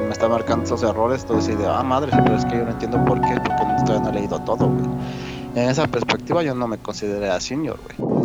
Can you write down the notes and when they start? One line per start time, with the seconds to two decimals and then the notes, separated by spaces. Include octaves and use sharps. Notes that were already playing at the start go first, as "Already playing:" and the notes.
Already playing: F#2 E3 B4 C#5
0.20 C#5
0.48 F#2 E3
1.31 F#2 E3
2.12 C#2 B2 F#3 F#5
2.95 C#2 B2 F#3 F#5
3.23 A5
3.50 F#5
3.60 A5
3.69 F#5
3.77 C#2 B2 F#3
4.60 C#2 B2 F#3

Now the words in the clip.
me está marcando estos errores, tú decides, ah, madre, pero es que yo no entiendo por qué, porque todavía no he leído todo, güey. En esa perspectiva yo no me considero senior, güey.